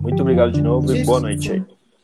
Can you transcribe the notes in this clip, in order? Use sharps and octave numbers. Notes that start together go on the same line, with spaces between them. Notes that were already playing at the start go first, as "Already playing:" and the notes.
Already playing: G2 D3
F3 G4
F2 F4
D3 D4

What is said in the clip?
Muito obrigado de novo Justo. e boa noite aí.